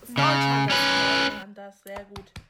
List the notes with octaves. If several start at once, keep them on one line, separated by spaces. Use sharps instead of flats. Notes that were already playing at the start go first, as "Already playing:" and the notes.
C#3
C#4 B4